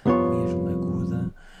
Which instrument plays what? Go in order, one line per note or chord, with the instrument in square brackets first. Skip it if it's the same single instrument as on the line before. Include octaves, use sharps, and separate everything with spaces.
[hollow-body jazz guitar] C2 F2 B3 F4 C#5